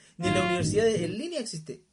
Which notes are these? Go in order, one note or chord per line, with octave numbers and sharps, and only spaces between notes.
A1 G2 D#3 F#3 F4
A1 G2 D#3 F#3
A#2 F3 A#3 D#4 F#4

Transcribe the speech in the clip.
ni en la universidad en línea existe.